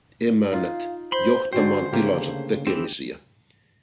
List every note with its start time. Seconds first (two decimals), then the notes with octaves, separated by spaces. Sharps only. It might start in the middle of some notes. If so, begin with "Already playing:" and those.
0.52 D#4 F4 F5
1.12 C5 B5 C6
1.53 D3 G#3 F#4 C5 G5
1.92 C#3 A3 A#3 G4
2.67 E3 C4 G4 G#4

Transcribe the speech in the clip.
emännät johtamaan tilansa tekemisiä.